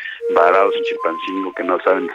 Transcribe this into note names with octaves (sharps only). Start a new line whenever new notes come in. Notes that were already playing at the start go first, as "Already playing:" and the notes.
A#4
C6
E5
G#4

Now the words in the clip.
varados en Chilpancingo que no saben de